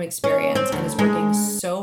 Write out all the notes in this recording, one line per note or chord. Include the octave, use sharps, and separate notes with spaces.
C#4
C4
D2
G#3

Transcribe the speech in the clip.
experience and is working so